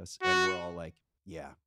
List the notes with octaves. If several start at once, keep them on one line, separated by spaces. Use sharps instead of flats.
F#4